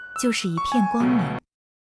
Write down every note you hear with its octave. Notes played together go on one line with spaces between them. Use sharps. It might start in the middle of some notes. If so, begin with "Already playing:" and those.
Already playing: F#6
E6
C#6
G#5
C#2 B2 F#3 A3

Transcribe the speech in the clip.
就是一片光明。